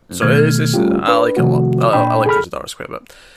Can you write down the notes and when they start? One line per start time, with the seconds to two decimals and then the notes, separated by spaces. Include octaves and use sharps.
0.22 B2 D#3 A3 F6 G#6
0.74 G3 A3 C#4 F4 G4
1.07 D4 B4
1.37 C3 D#3 F3 A3 F#4
1.93 A#2 D4 G5 B5
2.26 G#4 A4 B5 F6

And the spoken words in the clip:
Mm. So it is, it's, I like it a lot. I, I like Prince of Darkness quite a bit.